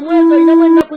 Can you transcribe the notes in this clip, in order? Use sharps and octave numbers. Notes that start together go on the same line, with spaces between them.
E4